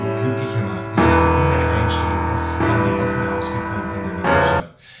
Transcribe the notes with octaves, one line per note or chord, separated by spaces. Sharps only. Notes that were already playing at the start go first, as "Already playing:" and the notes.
Already playing: A2 G3 C#4
E1 E2 E3
G1 G2 E3
F1 E2 C#3 F3 C#4